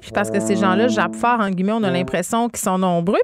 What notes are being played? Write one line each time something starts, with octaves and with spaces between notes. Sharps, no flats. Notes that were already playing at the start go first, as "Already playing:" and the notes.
A2
C3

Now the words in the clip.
Puis parce que ces gens-là jappent fort, en guillemets, on a l'impression qu'ils sont nombreux.